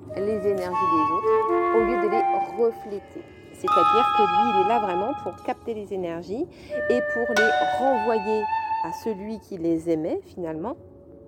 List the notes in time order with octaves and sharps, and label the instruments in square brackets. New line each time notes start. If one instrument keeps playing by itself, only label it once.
[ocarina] D#5
[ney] A5 [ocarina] C#6
[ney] A4
F4
[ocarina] G5
[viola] G#5 [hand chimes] D#6 E6
[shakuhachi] D5
[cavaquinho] F#5
[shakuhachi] A5